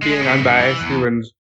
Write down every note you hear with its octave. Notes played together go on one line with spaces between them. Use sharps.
G#3
C#3 B3
G2
E3
E2